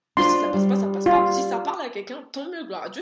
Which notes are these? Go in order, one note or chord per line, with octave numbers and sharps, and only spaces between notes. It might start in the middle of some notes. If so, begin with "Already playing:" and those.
D4 F4 C5 C6
G3
F4